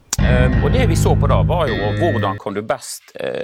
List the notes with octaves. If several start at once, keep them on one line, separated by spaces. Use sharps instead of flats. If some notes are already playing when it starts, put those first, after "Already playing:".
F#1 C2 A2
G#1 D2
G#2